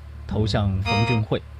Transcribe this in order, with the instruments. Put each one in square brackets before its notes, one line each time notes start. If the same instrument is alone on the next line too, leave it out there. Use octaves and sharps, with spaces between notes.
[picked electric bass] E2 G2 G3
[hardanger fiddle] A#3 D#6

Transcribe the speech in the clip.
投向冯俊慧。